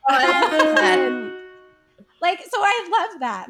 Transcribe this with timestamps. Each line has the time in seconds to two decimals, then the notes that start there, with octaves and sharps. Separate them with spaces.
0.23 F4
0.51 D#4
0.80 F#4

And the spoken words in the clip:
Oh, I like and like so I love that.